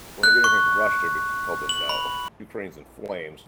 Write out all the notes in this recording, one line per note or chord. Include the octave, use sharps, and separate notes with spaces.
F#6
C#6
F#7
B5